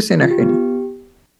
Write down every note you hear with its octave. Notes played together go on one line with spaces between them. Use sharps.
F4
G4
B3
G4